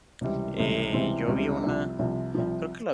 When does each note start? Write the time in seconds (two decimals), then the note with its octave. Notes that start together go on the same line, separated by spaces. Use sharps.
0.21 C#2 C3 E3 G3 C4
0.57 C#2 C3 E3 G3 C4
0.93 C#2 C3 E3 G3 C4
1.28 C#2 C3 E3 G3 C4
1.63 C2 C3 F3
1.99 C2 C3 F3
2.35 C2 C3 F3